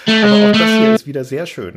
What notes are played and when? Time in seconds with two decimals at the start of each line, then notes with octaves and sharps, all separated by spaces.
0.08 A3
0.23 G#3
0.54 A3